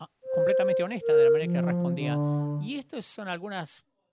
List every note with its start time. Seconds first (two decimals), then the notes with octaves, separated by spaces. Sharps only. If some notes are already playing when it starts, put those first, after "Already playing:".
0.24 C5
1.01 A#4
1.41 F3
1.96 D3